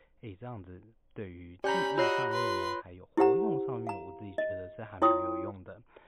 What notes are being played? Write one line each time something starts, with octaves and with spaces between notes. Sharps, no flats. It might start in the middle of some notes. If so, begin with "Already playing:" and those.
C#4 G4 D5 G#5 A#5 B5 G6
F4 F#4 C#5 D#5 B5 F#6 A#6
B4 C6
E4 G4 C5 F#5 A#5
F5 A#5
D#5
E4 F4 C#5 G5 C6 D#6